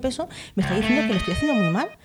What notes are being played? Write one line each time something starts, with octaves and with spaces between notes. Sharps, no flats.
C#2
A3
D#5